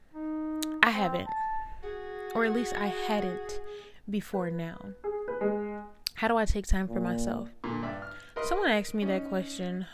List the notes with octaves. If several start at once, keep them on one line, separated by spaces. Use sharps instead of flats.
D#4
C4
A5
F#4 G#4
B4
G#4
B4
G#3
A#2
A#2 D3
G2 D5 E5 D6
F6
A#4 B4 D#5 C6
C#4 D#4